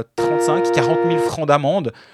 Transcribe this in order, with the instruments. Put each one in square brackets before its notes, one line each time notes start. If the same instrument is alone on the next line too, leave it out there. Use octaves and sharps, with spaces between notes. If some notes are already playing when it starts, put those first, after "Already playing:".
[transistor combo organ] F4 A#4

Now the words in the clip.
35, 40 000 francs d'amende